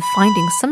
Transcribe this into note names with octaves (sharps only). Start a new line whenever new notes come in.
B5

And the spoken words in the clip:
finding some